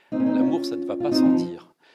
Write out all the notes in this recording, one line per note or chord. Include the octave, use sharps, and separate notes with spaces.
C4 D#4
C#4
C4 D#4
C#4 F4
F4
C4 D#4
F3